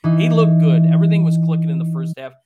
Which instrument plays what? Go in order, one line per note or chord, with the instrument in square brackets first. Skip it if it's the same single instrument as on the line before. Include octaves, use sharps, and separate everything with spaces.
[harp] E3 D#4